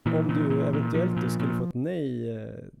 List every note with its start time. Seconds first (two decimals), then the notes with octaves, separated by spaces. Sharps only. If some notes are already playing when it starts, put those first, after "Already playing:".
0.06 A#2 E3
0.29 A#2
0.50 A#2
0.73 A#2
0.94 A#2 F3
1.17 A#2
1.40 A#2